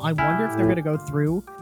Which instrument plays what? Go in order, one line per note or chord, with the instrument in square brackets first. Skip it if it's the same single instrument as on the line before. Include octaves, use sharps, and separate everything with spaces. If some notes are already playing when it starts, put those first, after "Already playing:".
[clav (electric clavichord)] E4 [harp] G5 G#5 F6
[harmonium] A2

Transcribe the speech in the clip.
I wonder if they're going to go through